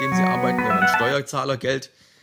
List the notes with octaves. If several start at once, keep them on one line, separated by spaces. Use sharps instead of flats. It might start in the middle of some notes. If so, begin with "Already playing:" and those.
Already playing: C#5
F#3
B3
B3 B4
E5
B3 F#5
A5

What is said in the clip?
dem sie arbeiten, sondern Steuerzahlergeld.